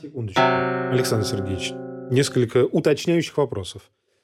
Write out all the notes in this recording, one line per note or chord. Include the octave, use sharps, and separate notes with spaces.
C3 F#3 C4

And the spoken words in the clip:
Секундочку. Александр Сергеевич, несколько уточняющих вопросов.